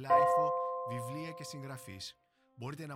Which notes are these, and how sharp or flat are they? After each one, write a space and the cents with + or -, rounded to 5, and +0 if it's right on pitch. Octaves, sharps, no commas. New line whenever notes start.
C5 -25 F5 +0 C6 +0